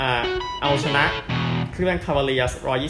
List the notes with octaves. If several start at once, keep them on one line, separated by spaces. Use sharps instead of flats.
F#4
B5
B2 D#4
A4 C#5
E2 B2